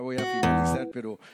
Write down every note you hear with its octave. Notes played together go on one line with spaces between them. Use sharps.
F#4
E2